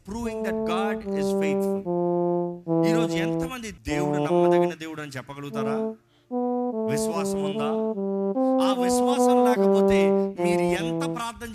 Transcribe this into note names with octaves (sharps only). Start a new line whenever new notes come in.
A3
G3
F3
E3
E3
D3
F3
A3
B3
A3
G3
A3
G3
C4
B3
B3
G3
F3
E3